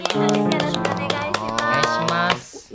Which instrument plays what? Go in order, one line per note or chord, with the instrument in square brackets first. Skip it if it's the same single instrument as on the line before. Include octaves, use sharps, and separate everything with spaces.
[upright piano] D3 [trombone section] G#3
[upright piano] F3
A2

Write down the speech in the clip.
よろしくお願いします。お願いします。